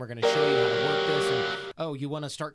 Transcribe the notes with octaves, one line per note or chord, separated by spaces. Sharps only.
F#3 A#3 G4 A#4 D5